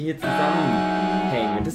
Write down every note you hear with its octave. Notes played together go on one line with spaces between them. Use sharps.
F#3 D#4 E4 G#4 F#5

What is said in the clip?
hier zusammenhängen. Und das